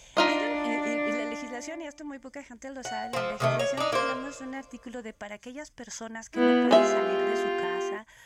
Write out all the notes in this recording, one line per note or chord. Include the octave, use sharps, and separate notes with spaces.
D4 D#4 F4 D#5
F#5
F3 C4
C3 D#3 A3
C#5
D4 D#4
A#3 C5
B3 E4
G#3 F4 G4 E5